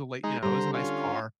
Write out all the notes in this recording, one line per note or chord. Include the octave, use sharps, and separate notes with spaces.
G#3 D#4
D3 G3 C5 A#5
C#4 F4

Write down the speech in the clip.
a late, you know, it was a nice car,